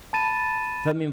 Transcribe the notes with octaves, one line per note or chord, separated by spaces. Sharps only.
A5 B5 A6 D#7 E7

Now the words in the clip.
فمن